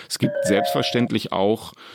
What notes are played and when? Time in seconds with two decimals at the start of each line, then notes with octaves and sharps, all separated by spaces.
0.24 D5
0.35 C#5
0.46 D#5
0.56 F5